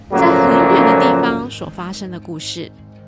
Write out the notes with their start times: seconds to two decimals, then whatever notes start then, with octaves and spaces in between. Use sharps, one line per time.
0.13 A#2 C#3 F3 F#3 A3 A#3